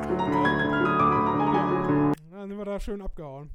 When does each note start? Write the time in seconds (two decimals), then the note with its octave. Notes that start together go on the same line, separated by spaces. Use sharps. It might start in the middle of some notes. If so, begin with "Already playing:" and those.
Already playing: D2
0.09 F#3
0.19 A#5
0.27 D3
0.32 B5
0.45 D2 G#6
0.59 D3 G#6
0.73 F6
0.81 F#3 D#6
0.99 D2 D6
1.12 D2 B5
1.26 A#5
1.34 D3
1.40 G#5
1.47 A#5
1.53 F#3 G#5
1.70 F#3
1.88 D3